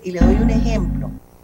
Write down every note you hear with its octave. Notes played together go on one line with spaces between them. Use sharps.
G1 A#3 C4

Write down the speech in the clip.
Y le doy un ejemplo.